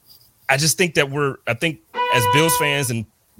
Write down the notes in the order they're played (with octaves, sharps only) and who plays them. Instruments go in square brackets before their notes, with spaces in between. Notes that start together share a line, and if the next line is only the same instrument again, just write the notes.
[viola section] B4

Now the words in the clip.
I just think that we're I think as Bills fans and